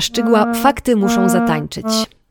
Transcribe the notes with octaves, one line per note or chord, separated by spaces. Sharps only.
A#3
A#3
A3